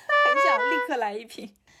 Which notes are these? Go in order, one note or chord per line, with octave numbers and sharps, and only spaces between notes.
D5
C#5
B4